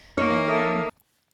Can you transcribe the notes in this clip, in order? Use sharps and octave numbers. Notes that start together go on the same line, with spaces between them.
A#3 D#4 C#5 F6
A4 A#4 E5 D#6